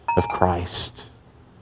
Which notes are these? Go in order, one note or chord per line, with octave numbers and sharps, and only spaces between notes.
A#5
G#5
G#5